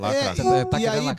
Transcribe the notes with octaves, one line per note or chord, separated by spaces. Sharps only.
F#4